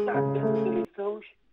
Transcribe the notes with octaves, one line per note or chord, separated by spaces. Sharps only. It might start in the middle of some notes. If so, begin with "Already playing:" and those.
Already playing: G#3
C#3
A3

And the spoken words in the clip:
dessas eleições